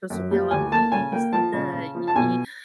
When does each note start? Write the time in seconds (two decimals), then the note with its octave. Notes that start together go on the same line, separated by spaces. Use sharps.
0.10 F#2
0.31 G3
0.51 D2 G#5
0.72 A#3 A5
0.92 C#3 G#5
1.12 A#3 G5
1.33 F3 A5
1.54 C#3
1.74 C#3
1.95 F3
2.08 A5
2.16 B2 G#5